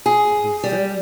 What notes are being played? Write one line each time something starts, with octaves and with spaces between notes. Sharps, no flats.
G#4
G3